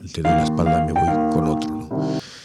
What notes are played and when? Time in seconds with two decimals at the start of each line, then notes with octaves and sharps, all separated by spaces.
0.25 D#2 D#3 F5
0.66 F5
0.96 G5
1.07 D#2 D#3 F5
1.91 C2 C3 D#3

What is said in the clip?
te doy la espalda y me voy con otro, ¿no?